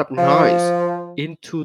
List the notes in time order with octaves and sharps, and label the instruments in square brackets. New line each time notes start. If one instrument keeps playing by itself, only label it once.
[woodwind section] F3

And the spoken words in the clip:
of noise into